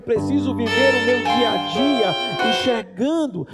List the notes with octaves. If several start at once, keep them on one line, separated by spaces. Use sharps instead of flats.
G2
A4 A#4
F5 G5 G#5 C6
F4 G#4 C#5 E5 G5
F#4 B4 C5